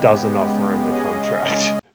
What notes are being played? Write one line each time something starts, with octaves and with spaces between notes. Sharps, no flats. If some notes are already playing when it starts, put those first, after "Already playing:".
Already playing: C#3 G#3 B3 G4
C#3 G#3 C#4 G#4 D#5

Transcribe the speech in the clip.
doesn't offer him a contract.